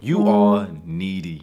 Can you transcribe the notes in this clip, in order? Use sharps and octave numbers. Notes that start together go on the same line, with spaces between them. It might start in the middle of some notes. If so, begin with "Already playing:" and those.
G#3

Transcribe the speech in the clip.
You are needy.